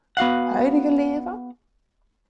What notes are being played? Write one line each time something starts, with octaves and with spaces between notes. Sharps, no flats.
B3 F#4 F5 F#5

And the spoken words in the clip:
huidige leven.